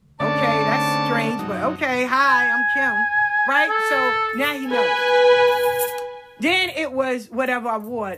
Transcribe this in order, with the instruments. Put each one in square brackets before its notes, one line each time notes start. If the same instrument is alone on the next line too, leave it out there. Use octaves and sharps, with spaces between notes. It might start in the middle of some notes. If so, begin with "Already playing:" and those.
[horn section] G#2 C4 A5 [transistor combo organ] D3 A3 C#4 [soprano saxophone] D5
[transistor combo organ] F#3 D#4
[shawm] G#5
A4
[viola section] B4 G#5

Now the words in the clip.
okay, that's strange, but okay, hi, I'm Kim, right? So now he knows. Then it was whatever I wore.